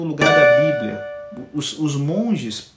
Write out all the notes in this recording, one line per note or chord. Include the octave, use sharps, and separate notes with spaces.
D5 F#5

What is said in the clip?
o lugar da Bíblia, os, os monges,